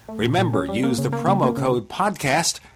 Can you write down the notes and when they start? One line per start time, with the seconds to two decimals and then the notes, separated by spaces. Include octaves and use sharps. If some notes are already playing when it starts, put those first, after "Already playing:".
0.08 A3
0.23 A#2
0.38 A#2
0.53 C#4
0.68 G3
0.83 A#3
0.98 C#3
1.12 A#3
1.27 C#3
1.43 A#3
1.57 C#3